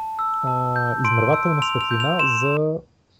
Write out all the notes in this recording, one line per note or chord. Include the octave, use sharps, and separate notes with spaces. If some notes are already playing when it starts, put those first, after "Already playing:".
Already playing: A5
E6
A5
G6
C6 D7
E6
C6 F7
F7
G6
F7
C6 E7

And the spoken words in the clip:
а, измервател на светлина за